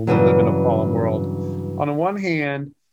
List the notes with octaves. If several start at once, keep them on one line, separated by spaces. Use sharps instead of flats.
G2 C#3 E3 F#3